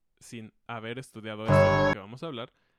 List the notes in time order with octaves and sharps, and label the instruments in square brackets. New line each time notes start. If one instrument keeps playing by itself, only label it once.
[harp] G1 E6 [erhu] C#5